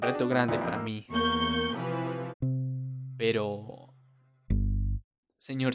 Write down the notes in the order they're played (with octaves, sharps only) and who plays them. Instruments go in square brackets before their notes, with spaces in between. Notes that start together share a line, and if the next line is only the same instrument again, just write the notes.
[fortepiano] F#4 G#4 D5 D#5 G5
D4
A2
D2 A#2 F3 B3 E4 D5
A#1 F2
A#3 E6
[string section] E2 A#3 C#6 G6
C3 E3 F3 B4
[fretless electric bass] C3
G1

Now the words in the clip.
reto grande para mí. Pero, señor